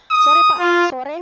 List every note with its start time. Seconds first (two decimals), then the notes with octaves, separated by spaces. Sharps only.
0.11 D#6
0.59 F4